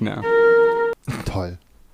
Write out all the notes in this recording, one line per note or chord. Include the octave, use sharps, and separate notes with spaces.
A#4